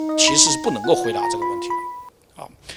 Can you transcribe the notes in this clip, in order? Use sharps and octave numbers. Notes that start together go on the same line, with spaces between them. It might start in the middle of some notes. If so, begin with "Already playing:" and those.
Already playing: D#4
D#5
B5
A#5
G#5
F4 F#5
G#5
A#5
B5
B5